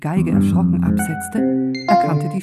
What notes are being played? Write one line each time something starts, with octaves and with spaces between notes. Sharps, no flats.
E2
G2
F2
G#2
F#5
C3
C7
F4
D3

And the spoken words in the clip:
Geige erschrocken absetzte, erkannte die